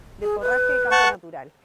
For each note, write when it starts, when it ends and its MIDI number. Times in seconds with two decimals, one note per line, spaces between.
0.23 0.36 68
0.41 1.10 71
0.91 1.08 78
0.91 1.08 81
0.91 1.08 85